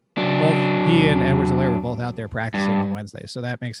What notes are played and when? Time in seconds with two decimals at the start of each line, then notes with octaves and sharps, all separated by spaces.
0.17 C#3 F#3 D4
0.80 E2 C3
2.54 G2 G3